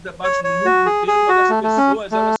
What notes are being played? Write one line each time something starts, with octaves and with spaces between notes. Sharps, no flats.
C#5
C#5
F#4
G#4
G#4
F#4
A3
A3
C#4
A3